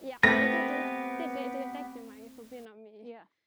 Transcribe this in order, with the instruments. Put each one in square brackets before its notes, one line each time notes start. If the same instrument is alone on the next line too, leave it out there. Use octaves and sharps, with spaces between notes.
[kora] A3 [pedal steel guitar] B3 G4 B4 [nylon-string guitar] C4 [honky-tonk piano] A#6